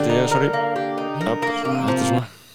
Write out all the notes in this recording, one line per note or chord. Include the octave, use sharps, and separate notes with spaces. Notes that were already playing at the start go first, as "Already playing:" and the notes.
Already playing: D3 D4 G4
D#4
A#4
A#3
G4
D#4
A#4
A#3
C3 A#3 C4
F3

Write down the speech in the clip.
Þetta er, sorry, Ég- upp, þetta er svona